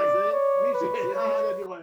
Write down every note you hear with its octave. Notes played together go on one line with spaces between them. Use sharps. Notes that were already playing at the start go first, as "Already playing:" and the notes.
Already playing: D5
C#5
B4
C#5